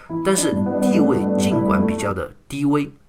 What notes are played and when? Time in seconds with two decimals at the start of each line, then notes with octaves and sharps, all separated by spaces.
0.09 E3 E4
0.38 D4
0.52 G2
0.66 B3
0.74 D4
0.82 B3
0.94 A3 D4
1.23 D4
1.37 G2
1.51 E4
1.79 A3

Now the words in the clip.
但是地位尽管比较的低微，